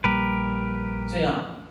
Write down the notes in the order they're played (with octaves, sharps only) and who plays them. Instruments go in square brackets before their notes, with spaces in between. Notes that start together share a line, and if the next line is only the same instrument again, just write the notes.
[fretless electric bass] A#1 G3 A#3 [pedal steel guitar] G4 A#4 B4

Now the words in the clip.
这样